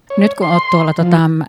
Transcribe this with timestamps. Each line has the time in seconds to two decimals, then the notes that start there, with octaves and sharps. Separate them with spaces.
0.10 C#5
0.42 C6
1.00 F3